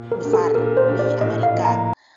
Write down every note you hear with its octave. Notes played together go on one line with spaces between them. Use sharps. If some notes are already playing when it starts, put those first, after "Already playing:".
Already playing: A#2
A#4
A3 D4 G4
A4
A#2 A#4
C5
A3 D4 G4
D5
A2 D#5
F5
F3 A#3
A#5